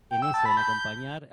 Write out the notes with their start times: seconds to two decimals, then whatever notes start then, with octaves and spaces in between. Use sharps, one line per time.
0.11 G5
0.22 E6
0.34 A5
0.45 B5
0.57 G6